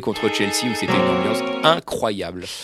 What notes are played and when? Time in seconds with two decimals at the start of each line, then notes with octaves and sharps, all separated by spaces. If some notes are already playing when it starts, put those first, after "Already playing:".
0.12 D#4 G#4 A4
0.88 F#3 A#3 C4 C#4 A#4 C#5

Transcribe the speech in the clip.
contre Chelsea, où c'était une ambiance incroyable.